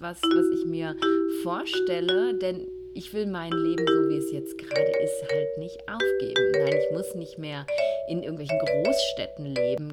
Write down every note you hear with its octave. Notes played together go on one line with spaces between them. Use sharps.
E4
F#4
E4 G4
F#4
F#4
E4 G4
A#4
E4 G4
D5
A#4 C#5
A#4 C#5
A#4 C#5
G4 B4
G4 B4
A#4 C#5
C#5
B4 D5
D5
C#5 E5
C#5 E5
B4 D5
C#5 E5
B4 D5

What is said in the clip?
was, was ich mir vorstelle, denn ich will mein Leben, so wie es jetzt gerade ist, halt nicht aufgeben. Nein, ich muss nicht mehr in irgendwelchen Großstädten leben,